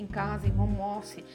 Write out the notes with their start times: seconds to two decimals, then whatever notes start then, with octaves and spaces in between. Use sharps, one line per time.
0.10 D2
0.44 G#1 G2